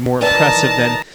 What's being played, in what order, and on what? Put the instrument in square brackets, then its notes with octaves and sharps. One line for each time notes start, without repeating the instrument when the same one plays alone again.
[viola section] D#3 E3 A#5 [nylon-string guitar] B4 D5 E5 [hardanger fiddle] A5